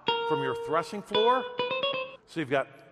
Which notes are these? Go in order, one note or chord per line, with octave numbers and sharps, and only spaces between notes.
A#4
B4
B4
C5
C#5
C5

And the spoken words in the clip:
from your threshing floor. So you've got